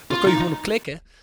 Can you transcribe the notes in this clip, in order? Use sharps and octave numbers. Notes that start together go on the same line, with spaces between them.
F4
D#4